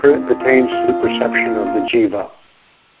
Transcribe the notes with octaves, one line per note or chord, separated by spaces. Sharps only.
F2
F4
F4
A#3
F4
F4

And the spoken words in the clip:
pertains to the perception of the jiva.